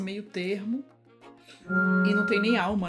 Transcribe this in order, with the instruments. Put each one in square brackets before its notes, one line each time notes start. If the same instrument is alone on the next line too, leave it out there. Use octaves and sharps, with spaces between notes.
[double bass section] F#3 G#3 [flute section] F6